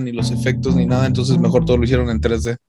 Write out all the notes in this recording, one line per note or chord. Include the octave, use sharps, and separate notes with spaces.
F1 B1 B2 A3
D2 F3 C#4
D1 D2 G2 B2
E3 F3
A1 E3
D#1 D2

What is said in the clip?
ni los efectos ni nada, entonces mejor todo lo hicieron en 3D.